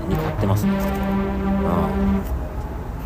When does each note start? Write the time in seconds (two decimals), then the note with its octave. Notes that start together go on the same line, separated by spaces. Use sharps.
0.11 D#3
0.38 G#2
0.63 G3